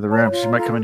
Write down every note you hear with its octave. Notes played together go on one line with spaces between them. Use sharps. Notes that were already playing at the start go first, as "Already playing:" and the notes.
C#5 A5
B5
F4
A#5
A4
A#5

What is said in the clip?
the room. She might come in